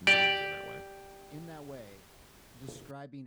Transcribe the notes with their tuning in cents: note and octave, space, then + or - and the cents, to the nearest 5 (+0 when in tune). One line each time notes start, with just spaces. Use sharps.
G4 +0 D5 +0